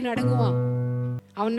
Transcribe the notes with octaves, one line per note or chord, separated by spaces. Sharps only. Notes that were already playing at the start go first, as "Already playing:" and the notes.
B2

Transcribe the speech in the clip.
நடுங்குவான். அவன்